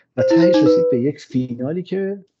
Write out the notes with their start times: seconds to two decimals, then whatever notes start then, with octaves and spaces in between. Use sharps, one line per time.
0.19 C5
0.31 E4
0.42 C5
0.54 D#4
0.66 B4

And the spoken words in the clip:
و تهش رسید به یک فینالی که